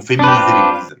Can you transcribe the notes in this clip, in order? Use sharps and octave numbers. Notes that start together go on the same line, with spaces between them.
C4 D4 F4 G4 B4